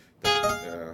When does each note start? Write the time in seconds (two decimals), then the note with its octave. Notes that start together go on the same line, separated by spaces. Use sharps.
0.25 G#4 F5
0.43 D#5
0.49 F5